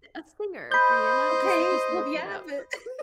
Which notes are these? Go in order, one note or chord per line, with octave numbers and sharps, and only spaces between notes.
C5 D#5 B5 G6